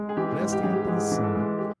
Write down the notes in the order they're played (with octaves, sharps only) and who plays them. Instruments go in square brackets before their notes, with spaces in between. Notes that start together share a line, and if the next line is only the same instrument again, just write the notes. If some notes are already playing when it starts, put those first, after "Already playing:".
Already playing: [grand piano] G#3
[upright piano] G#4
[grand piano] E3 [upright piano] G4
[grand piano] G#2
[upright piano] G4
[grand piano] E3 [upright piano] G#4
[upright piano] G4
[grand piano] G#2 [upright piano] G#4
[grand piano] E3
[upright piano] A4
[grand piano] G#3
[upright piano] G4